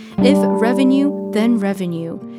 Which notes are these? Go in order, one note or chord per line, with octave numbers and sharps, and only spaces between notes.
G3 D4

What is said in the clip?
If revenue, then revenue.